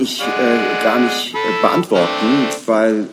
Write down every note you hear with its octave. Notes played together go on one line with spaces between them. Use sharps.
G#3 D5 F#5
A4 B5 E6
A3 C4 D4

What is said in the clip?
ich äh, gar nicht äh, beantworten, weil